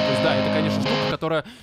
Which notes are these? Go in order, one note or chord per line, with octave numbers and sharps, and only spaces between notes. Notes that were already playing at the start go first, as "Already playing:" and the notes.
Already playing: G#2 G#3 C4 C5 D#5
D3 G#3 C4 G#4 C5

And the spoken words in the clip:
То есть, да, это, конечно, штука, которая